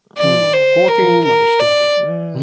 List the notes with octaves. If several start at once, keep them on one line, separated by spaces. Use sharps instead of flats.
D5
C5
A#4
A#4
D5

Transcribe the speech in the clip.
うん小分けにまでしてあるやん。うん。